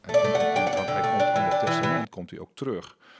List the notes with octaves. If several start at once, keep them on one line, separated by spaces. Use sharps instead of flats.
A3
D5
A3
F#5
A3
D4 G5
F#5
D4
G5
D3
A3
D4
E3
D4
E3
E3